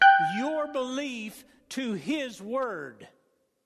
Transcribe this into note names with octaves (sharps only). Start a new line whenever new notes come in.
G5 F#6 G6